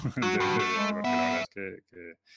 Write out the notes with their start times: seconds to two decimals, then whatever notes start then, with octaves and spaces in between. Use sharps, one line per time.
0.22 F#3 F#4
0.40 G2
0.59 A3
0.76 G#3
1.04 F#2 B3 E5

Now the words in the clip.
de- de- de- porque la verdad es que, que,